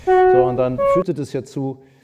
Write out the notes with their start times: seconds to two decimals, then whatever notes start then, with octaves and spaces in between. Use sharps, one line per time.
0.07 F#4
0.78 C#5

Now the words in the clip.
So, und dann führte das ja zu